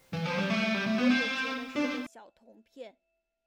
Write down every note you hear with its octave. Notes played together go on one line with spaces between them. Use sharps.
E3
F3
G3
A3
G3
A3
B3
C4
D4
C4